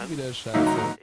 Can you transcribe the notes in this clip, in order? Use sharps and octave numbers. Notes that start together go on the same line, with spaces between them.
G#2 D#3 F#3 A#3 D#4 E5
A#5
A#5